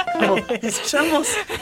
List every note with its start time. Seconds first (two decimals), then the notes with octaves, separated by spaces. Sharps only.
0.07 F5
0.15 E4
0.22 C5